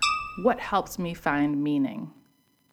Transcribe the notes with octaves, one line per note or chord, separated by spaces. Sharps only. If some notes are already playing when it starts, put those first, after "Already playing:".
D6 D#6 E7